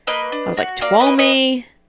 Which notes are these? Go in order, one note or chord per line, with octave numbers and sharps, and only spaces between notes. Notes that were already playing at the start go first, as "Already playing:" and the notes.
A#3 B4 D#5
D4
F#4
A#3 D5 F5
B4 D#5
A#3
B4 D#5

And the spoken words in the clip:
I was like, Twomey,